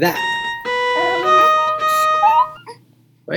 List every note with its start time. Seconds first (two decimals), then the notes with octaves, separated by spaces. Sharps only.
0.15 A#5
0.65 B4
1.25 D#5
1.80 D#5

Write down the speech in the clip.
that? Um, Why